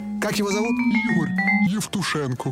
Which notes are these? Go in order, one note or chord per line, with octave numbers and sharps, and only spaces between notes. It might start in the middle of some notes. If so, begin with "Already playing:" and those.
Already playing: G#3
A#3
B3
A#3
A3
F#3
G3
G#3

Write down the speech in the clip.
как его зовут? Ігор Євтушенко.